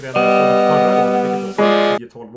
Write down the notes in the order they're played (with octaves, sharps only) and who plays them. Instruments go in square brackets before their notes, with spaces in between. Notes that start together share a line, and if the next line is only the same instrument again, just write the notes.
[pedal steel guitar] G3 [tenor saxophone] B3 [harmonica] D#5
[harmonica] F3 D5 [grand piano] G#3